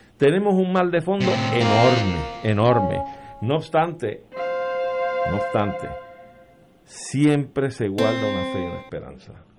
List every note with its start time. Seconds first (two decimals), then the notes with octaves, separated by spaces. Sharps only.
1.20 A2 C3 C4
1.61 A#3 C4 F4
2.62 C#4
4.33 C5 F5
7.98 C4